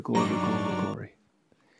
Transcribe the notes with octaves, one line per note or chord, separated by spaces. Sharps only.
G2 F#3 G3 D4 D#4 A#5 C#6 D6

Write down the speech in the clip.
glory, glory, glory.